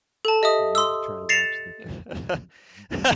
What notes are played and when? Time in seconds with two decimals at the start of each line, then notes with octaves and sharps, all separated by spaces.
0.25 A4 A5
0.42 G4 D#5 E5 D#6
0.75 C6 D#6 E6
1.29 A6 A#6 C7 C#7 E7 F7